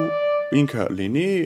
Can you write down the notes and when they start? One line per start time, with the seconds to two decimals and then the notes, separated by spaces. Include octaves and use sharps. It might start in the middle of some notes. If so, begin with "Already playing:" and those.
Already playing: D5